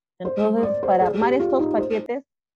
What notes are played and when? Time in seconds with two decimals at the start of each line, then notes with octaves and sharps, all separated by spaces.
0.25 C5
0.63 D5
0.83 C5
1.01 G#4
1.21 G4
1.40 F4
1.59 D#4
1.78 C5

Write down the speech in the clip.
Entonces, para armar estos paquetes